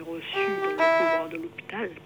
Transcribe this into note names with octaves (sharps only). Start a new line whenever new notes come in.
G4
E4